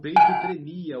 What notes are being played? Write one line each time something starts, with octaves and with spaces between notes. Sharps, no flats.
G#5